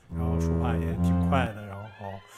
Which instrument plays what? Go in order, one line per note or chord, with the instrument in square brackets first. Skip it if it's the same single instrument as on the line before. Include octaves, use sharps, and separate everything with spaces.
[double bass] E2
F2